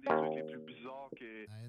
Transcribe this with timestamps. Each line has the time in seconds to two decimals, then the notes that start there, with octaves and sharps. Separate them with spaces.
0.06 D#2 C#4